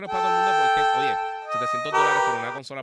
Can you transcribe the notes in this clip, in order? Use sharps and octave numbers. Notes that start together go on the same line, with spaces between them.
A4 G5
D#5
G4 A#4 B4